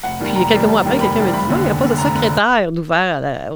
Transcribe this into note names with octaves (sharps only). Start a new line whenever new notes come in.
F1 F#5
D#2 D#3 G3 A#3
F1 A#5
D#2 D#3 G3 A#3
F1
D#2 D#3 G3 A#3
F1 B5
D#2 D#3 G3 A#3
F1 B5
D#2 D3
F1
D#2 D3
F1 A#5
D3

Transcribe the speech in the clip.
Puis quelques mois après, quelqu'un me dit il y a poste de secrétaire d'ouvert aux